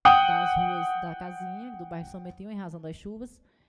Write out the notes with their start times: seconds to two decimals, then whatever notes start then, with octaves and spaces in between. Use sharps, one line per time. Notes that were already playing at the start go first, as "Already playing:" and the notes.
0.05 F#5 G5 D#6